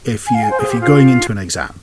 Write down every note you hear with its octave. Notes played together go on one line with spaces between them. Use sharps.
G#5
F5
G#5
C5
G#4
G4
F4